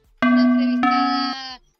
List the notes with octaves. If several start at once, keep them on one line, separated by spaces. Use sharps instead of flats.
B3
C#4